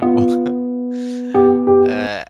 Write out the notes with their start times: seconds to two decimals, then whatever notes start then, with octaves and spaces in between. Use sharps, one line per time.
0.02 B3 F4
1.34 B3 G4
1.67 G4